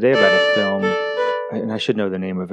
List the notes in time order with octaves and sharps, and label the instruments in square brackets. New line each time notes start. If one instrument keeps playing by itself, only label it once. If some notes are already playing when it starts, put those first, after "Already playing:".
[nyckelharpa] A4 [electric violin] D5
[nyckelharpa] A4 [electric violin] D5
[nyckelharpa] B4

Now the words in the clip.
day about a film, and I should know the name of